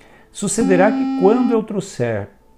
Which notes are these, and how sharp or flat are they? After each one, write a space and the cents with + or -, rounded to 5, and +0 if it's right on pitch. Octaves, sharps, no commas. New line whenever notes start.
C4 +35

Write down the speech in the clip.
Sucederá que quando eu trouxer